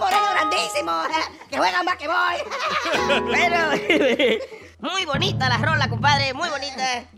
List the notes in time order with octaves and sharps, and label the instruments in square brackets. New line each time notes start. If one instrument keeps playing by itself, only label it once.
[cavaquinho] G#4 D#5
[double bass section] E2 C#3 A3 [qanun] F#4 B4 G#5 [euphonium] G#4
[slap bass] D#1 A2 D3 G#3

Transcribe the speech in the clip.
morenos grandísimos, que juegan más que voy. Pero... Muy bonita la rola, compadre, muy bonita.